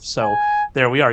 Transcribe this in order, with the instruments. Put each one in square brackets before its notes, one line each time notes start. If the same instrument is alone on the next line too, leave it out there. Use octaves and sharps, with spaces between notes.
[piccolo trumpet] G#5